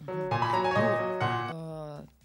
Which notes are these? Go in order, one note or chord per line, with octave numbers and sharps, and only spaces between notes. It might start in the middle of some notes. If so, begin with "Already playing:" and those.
F#3
A#2 G#5
B5
F#3 A#5
G#5
C#5
A#2 D#5
F#3
A#2 F#5